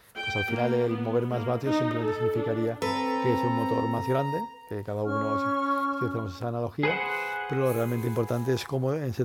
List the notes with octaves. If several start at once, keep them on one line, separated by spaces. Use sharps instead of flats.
G5
A#3
B3
A#3
D#4
A4
D4
C4 A4 B4 A#5
C#4 C#6 F6
G#4 B4 C5 F#5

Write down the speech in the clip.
Pues al final el mover más vatios simplemente significaría que es un motor más grande, que cada uno, si, si esa analogía, pero lo realmente importante es cómo se